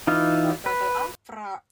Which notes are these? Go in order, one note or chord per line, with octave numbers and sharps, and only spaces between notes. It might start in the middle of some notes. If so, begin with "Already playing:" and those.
E3 D#4 F4
B4